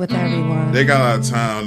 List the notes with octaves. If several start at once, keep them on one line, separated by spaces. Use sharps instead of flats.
C3 G3 A3